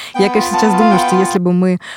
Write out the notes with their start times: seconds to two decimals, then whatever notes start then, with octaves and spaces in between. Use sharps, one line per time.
0.15 B3 G5
0.34 F4
0.53 B3 A5
0.72 F4
0.80 F5
0.91 B3 G5
1.10 F4